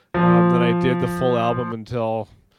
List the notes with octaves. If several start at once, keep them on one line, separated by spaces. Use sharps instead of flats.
F3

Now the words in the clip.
um, than I did the full album until